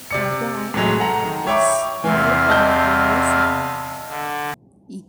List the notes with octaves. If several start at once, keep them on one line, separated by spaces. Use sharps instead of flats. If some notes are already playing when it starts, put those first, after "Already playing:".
C3 D5 C#7
A2 E3 F#3 G#3
A4 F#5 A#5
D#3
C#5 E5 G5 B5 C#6 D6
E2 C3 E3 F5
D#5 A5 G6
D3